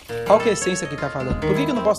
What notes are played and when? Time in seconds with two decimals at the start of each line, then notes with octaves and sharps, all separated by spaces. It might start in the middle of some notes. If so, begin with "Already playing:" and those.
0.09 A#2
0.26 G3
0.40 A4
0.61 C#5
0.85 D#5
0.98 F4
1.20 G#3
1.42 D#3
1.55 E4
1.76 C4